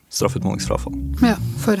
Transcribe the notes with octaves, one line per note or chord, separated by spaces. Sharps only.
C3
F#3
D4
B1
C#4
C#2
F3
A#2
C#3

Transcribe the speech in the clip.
straffeutmålingsfrafall. Ja, For